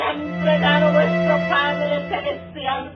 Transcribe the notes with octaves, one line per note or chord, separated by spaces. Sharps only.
F3 E5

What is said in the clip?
ha entregado vuestro Padre Celestial